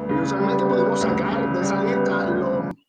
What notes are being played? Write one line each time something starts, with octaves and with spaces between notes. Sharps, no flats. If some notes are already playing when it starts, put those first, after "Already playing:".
Already playing: D2 G3 B3
C#3
G3
B3
D2
C#3
G3
B3
D2
C#3